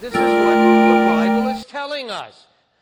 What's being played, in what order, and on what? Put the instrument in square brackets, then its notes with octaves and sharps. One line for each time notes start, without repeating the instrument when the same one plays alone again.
[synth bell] A3 F6 D7 [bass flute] F4 [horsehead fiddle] A#4 D5 [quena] G5